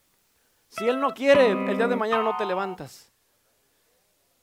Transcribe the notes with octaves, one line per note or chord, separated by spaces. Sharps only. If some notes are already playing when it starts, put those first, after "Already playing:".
E5
G3 B3 C4 D#5 B5
F#5 A5 A#5 C6 D#6